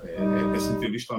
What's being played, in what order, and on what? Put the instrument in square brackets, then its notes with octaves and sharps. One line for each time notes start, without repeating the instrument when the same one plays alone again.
[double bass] G3 D#4